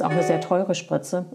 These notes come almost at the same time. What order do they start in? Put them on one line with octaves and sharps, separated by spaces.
G#4 D5 F#4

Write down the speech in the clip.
auch eine sehr teure Spritze,